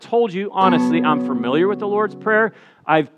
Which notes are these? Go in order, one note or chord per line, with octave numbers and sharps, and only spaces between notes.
C#3 F#3 B3 B4 C#5 A5